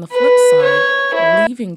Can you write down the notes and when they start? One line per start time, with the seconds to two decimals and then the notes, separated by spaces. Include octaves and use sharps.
0.11 B4
0.62 C#5
1.14 E4